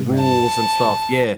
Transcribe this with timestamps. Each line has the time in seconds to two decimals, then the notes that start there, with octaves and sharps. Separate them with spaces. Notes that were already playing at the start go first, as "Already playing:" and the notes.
0.20 A5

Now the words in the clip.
rules and stuff. Yeah.